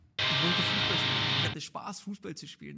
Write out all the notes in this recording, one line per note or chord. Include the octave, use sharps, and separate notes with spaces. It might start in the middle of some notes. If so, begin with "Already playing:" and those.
G#2 C3